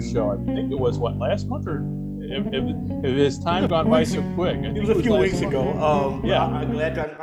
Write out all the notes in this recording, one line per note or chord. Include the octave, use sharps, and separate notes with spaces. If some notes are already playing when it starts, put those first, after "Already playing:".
Already playing: B1 A#2
C#4
C4
G1 G2 D3
G1 G2 D3
G3
G#3
A3
A#3
G1 F#2 D3 B3
C#4
C#4
G1 F#2 D3 G#3
G3
F#3
E1 D2 C#3
E1 D2 C#3 F3
F#3
G3
C2 C3 A3
A#3
A#3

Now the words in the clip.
show. I think it was what last month or if, if his time gone by so quick. I it was a few weeks ago. Um, yeah, I, am glad. To,